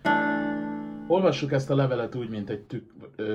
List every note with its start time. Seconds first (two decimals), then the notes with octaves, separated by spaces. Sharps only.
0.05 E3 A3 D4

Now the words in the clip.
Olvassuk ezt a levelet úgy, mint egy tük,